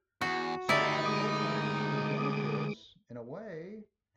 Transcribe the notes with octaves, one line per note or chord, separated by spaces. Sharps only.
E2 F#4
D2 D#4 E4 G4 D5 A5 C6 C#6
G#3 D6 D#6